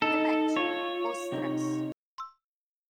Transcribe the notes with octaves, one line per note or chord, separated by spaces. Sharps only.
D#4 A4
F4 C#5
C3 D#4